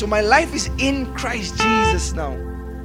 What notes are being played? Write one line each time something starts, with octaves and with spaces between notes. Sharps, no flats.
A4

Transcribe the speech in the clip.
So my life is in Christ Jesus now.